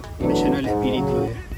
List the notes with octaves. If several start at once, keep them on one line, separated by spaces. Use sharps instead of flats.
D3 E3 F#3 A3 B3 D4
G#2
C#3 F#3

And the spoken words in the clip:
me llenó el espíritu de,